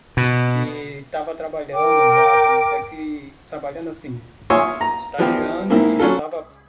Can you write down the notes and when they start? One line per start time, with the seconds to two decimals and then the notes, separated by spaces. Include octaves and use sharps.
0.17 B2
1.72 A#4 G5 D6
4.50 F4 C#5 E5 G#5 C6 D#6
4.81 A#5
5.18 E3 F3 G3 B3 F4 G4
5.70 G#2 A#3 C4 E4
6.00 F#3 C#4 F4 A4